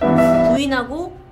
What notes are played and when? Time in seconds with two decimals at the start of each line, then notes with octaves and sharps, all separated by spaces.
0.01 G2 E3 B3 D4 E5
0.18 E5
0.34 E5